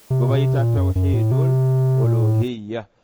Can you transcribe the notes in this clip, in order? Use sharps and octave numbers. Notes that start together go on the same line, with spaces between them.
C3
A#2
C3
A#2
F#2
F#2
A2
C3
A#2
A2